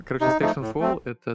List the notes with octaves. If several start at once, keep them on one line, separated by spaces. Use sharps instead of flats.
C3 D#4
F3 A3 D#4
A2
A3 C4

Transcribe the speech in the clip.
короче, Station Fall— это